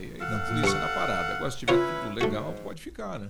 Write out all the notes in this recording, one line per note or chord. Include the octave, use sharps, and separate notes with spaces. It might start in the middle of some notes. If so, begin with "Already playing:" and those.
A4 F5 F#5
G2 C#6
C#4 E4 F4 B4 C#5 F#5
G#2 A3 F#4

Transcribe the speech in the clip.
E aí da polícia na parada. Agora, se tiver tudo legal, pode ficar, né?